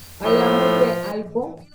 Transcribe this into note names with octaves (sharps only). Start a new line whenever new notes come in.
A2 F3